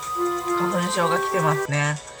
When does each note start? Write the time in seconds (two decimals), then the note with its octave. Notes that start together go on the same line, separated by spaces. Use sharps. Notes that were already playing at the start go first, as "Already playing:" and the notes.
Already playing: D#6
0.16 F4
0.43 F4
0.72 C5
1.00 G4 C#6
1.29 G4